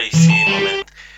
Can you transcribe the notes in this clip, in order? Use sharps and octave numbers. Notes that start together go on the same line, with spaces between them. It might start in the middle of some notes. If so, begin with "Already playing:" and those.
E3
A5
G3
G4